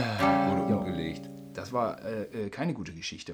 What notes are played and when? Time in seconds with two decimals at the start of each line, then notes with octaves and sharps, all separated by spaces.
0.19 C#3 G3 G4 A4